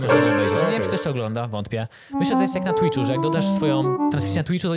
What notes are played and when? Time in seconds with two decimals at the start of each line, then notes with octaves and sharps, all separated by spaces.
0.09 D4 A4 A#4 C5 C#5
2.11 C#4
2.31 C4
2.52 F#3
2.68 A4
2.95 C#4
3.14 E4
3.35 G3
3.60 D#4
3.83 F#4
3.98 D4
4.13 G2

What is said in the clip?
można było obejrzeć. Nie Okej. wiem, czy ktoś to ogląda, wątpię. Myślę, że to jest jak na Twitchu, że jak dodasz swoją transmisję na Twitchu, to